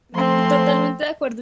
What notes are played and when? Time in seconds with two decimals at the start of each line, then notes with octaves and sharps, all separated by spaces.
0.15 F3 A3 C4 C6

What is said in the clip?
Mm, totalmente de acuerdo.